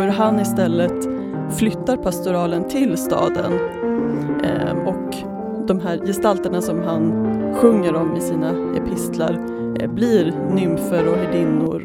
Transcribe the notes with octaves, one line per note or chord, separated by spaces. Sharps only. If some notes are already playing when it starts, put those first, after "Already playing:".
Already playing: G4
G3
A#2
A#2
A#2
C4
A4
C4
G3
D#3
G3
F3
F3
D4
F3
G4
D#4
C4
C4
D#4
F4
F4
F3
A#4
A#4
A#3
D3
D3
D3
F3
F3
C4
G3
G4
G3
A3
A3
A3
G3
F4
F4
D#4
A3
D5
D#4
A2
A3
G4
D4
C5
F3
F3
F3
C4
C4
A4
F3
A#3
F3
A#3
F4
A#4
A#2
A#2
A#2
G4
D3
C4
G3
D4
G3
A4
D#4
C4
A#3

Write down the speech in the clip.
hur han istället flyttar pastoralen till staden. Um, och de här gestalterna som han sjunger om i sina epistlar eh, blir nymfer och herdinnor.